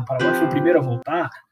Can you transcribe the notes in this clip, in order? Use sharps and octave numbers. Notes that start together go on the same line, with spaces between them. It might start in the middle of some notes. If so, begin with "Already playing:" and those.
F3 C4 G4 B4